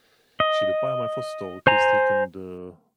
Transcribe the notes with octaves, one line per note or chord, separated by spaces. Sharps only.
D#5
C5 G#5 A#5